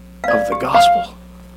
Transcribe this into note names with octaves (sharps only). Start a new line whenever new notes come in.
D5 F5
G4
F5